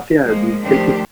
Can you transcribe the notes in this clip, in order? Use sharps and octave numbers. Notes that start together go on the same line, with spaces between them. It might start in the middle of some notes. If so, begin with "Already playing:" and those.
F3 G#3 A#3
D#3 F3 A3 D4 G4 C5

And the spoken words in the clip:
fait euh, de quelques